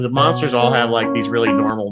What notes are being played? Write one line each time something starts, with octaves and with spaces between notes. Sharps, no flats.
B2 C#5
A#3
C#4
C#4